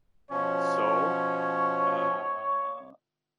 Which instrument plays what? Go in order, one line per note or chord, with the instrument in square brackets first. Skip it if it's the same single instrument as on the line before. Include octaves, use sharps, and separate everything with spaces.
[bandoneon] B2 F3 C#4 [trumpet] C#5